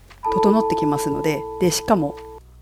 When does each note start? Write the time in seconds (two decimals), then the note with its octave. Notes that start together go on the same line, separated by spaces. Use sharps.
0.23 E4 A4 A5 B5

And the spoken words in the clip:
整ってきますのででしかも